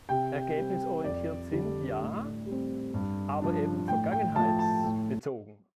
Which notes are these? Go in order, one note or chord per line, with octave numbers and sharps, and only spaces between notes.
C3 G5
G3 C4
F2 D5
D3 G3 D4
A2
G3
C4
G2
F3 D4
A2 G5
G5
F3 A3 A5
A5
A2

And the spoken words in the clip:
ergebnisorientiert sind, ja, aber eben vergangenheitsbezogen.